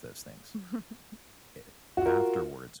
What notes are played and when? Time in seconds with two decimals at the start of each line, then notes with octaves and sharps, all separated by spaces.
1.97 F#4
2.01 F4
2.06 A#4